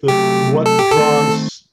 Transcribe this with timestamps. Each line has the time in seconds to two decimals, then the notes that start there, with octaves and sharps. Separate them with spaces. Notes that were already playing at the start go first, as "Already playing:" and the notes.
0.08 C3 F#3 A3 G4
0.66 A4
0.79 G4
0.92 A4
0.97 D#3 A3 C4